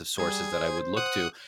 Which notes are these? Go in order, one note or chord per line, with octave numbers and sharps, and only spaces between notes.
G3 G#4 G#6
C5
F#5 D#6 F#6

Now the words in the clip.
of sources that I would look to.